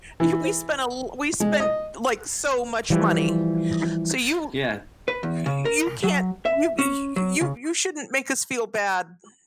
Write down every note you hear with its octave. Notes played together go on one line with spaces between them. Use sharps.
E3
G#3
D#5
E3 F3 G3
B4
E2
C#3
A#4
F#3
E5
C#4
F#3
C#3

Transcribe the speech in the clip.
you- We spent a l- we spent like so much money. So you Yeah. You can't you you you shouldn't make us feel bad.